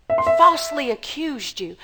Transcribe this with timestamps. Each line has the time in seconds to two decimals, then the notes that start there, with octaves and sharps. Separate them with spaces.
0.10 E5
0.18 C6
0.27 E5